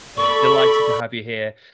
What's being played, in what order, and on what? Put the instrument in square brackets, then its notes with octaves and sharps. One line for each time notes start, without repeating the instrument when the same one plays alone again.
[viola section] A4 D5 B5 [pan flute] C#6